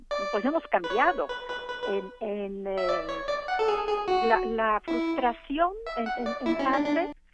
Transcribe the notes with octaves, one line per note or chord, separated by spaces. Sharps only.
D5
B4
C#5
B4
B4
B4
B4
E5
D5
C#5
D5
F#5
A4
G#4
G#4
F#4
E4
E5
F#5
D5
E4
C#4
D4
D4